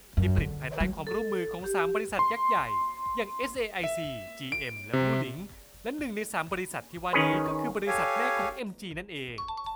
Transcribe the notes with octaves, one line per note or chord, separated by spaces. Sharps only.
F#2
D3
F#3
A4
G4
C6
E5
D7
C3
D#3 C#4 G#4 B4
G4 A4 C#5 F5 G#5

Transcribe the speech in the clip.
ที่ผลิตภายใต้ความร่วมมือของ 3 บริษัทยักษ์ใหญ่ อย่าง SAIC GM และวูหลิง และหนึ่งใน 3 บริษัทที่ว่านี้ก็คือบริษัทแม่ของ MG นั่นเอง